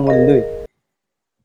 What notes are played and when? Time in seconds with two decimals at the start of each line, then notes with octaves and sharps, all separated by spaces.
0.04 F5
0.07 D#5
0.10 A#4
0.13 G#4